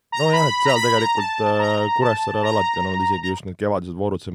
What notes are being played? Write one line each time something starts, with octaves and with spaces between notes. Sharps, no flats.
A#5
B5
A#5
B5
A#5
A5
A#5
A5
A#5
A#5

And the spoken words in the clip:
nojah, et seal tegelikult äh, Kuressaarel alati on olnud isegi just need kevadised voorud, see